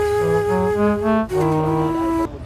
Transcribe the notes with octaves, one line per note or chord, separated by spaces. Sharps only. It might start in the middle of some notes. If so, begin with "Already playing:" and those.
Already playing: G#4
E3
F#3
G#3
A3
D#3 F#4
E4
D#4
E4